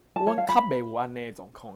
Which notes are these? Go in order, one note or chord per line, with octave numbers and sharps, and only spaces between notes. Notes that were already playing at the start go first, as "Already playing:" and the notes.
A5
C#5
F5
B5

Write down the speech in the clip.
阮较袂有安尼状况。